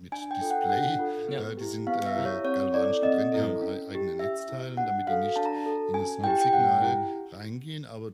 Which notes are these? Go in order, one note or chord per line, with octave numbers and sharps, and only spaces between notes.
D4 G#5
G5
F4 A4
F#5
D4 F#5
F4 A4
B3
E4 G4
B3 F5
E5
E4 G4
C#5
C4 C#5
E4 A4 D5
C4 D#5
E4 A4
C#4
E4 G4
C#4 E5
E4 G4
D4 F#5
F#4 A4 F5
D4 A5
A#5
A5
F#4 A4
C#4 G#5
E4 G4 G5
G5
C#4 F#5
E4 G4